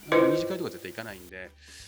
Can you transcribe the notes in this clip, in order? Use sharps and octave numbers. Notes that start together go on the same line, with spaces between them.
E4 F4 B4 C5 D#5